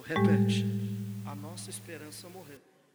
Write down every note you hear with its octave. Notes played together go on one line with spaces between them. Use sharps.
A2 G3 G#3 G4